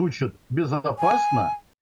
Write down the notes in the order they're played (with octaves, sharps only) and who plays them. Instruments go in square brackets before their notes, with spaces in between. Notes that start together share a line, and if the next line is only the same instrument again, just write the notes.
[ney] G#5